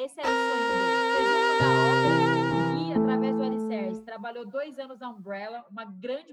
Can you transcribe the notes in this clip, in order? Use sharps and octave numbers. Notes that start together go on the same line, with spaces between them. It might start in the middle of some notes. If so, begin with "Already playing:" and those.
C4 A#4
C4
G4
C3
E3
E3
A3